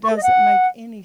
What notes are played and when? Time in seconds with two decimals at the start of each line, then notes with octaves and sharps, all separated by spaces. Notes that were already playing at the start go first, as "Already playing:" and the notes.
0.03 C#6
0.10 A4
0.16 D#5
0.22 F#5